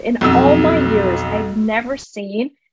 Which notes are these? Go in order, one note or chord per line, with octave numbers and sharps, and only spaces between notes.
B1 F2 E6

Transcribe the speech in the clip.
In all my years, I've never seen